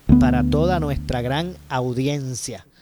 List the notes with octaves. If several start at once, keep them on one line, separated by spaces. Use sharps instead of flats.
D2 B3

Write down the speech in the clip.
para toda nuestra gran audiencia.